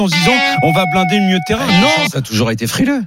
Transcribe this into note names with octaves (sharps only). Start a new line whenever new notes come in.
D4
F#5
C#4
D4 G5